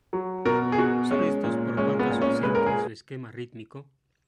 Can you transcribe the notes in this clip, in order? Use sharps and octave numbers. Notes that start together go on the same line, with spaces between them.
F#3
B2 A#4
G#4
B2 F#4
G#3 C#4
A#2
G#3 C#4
B3
A#2
C#4
G#3 B4
A#4
G#4